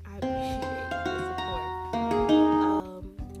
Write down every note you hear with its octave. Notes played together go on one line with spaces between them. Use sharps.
C4
C5
F5
F#4
A#5
A#3
G#4
D#4